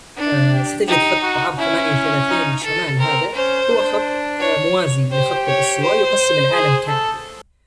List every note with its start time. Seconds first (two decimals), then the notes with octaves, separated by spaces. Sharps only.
0.17 D4
0.52 G4
0.88 D#4 G4
1.23 F#4
1.58 C#4 E4
2.29 D#4
2.64 A4
2.99 C4 A#4
3.35 C#4 C5
3.70 D4
4.40 C#5
5.11 G4 C5
5.47 C#5
5.82 C5
6.53 G#4
6.88 A4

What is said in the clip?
آه، ستجد خط عرض 38 شمال هذا هو خط آه، موازي لخط الاستواء يقسم العالم كامل يعني.